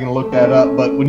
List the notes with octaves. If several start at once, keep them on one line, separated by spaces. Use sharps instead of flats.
A3
C4
C#4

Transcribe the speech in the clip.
and look that up. But when